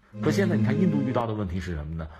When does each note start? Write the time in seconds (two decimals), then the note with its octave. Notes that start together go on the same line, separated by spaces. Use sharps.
0.11 A2 G#3 C5
0.43 G#4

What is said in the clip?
可现在你看，印度遇到的问题是什么呢？